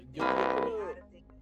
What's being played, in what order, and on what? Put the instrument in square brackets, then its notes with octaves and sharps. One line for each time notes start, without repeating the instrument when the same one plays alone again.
[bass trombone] C2 [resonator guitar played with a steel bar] A#3 B4